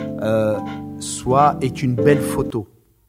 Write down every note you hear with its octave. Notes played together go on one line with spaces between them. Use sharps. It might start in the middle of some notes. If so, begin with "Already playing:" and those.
Already playing: G2 D3 A3 C4 C5 E5
G2 D3 A3 G5 B5
E2 D3 G3 B3
G2 D3 A3 C4 A4 C5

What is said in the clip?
euh, soit est une belle photo,